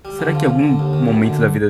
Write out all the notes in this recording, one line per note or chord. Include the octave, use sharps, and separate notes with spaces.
G3
D3
F3
G#2
D3
D#2
D#3
F#2
D3